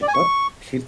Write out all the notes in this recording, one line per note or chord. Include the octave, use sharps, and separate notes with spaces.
D5
G#5
C#6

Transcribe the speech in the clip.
болоод тэгэхээр